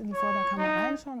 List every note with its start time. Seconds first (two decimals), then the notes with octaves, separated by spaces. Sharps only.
0.13 C#5
0.58 D#4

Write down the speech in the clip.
in die Vorderkammer reinschauen